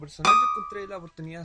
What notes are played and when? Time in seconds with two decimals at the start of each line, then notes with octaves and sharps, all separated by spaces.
0.25 D6 D#6